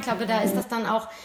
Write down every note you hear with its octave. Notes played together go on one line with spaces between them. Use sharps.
F#3
A2 G3 D4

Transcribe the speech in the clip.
Ich glaube, da ist das dann auch,